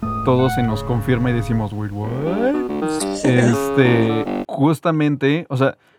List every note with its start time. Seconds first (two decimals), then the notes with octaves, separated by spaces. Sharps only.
0.02 D#1 C#2 G#2 A3 D#6
0.38 F#5
0.68 C#3
2.02 E1
2.25 G2
2.53 B2
2.68 D2
2.81 D#3
3.00 G2
3.24 C2
3.52 C#3
3.84 A1
4.09 D3
4.25 G1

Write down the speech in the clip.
todo se nos confirma y decimos, wait, what? este, justamente, o sea,